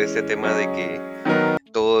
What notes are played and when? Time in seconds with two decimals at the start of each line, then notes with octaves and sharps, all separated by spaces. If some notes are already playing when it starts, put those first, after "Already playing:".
Already playing: E3 G#3 C#4
0.43 F#3 C#4 G#4 D#5
1.25 D#3 F#3 B3 D#4 A#4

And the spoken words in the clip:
este tema de que todo